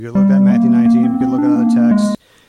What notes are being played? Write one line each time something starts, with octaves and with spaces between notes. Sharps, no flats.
G3
A#3
A#3
C4
C4
D4
A#3
G#3